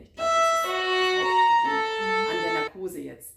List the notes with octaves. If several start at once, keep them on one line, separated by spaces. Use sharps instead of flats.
E5
F#4
A#5
A4